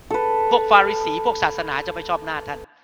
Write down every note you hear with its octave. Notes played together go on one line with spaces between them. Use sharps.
A4 B4